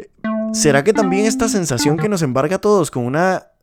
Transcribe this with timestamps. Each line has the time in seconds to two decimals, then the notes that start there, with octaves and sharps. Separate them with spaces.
0.24 A3
0.95 D4
1.02 C4
1.79 D4
1.88 D#3
1.98 D#3